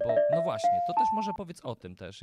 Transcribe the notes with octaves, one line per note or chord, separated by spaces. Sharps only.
D5
E5
D5
E5
F5
A5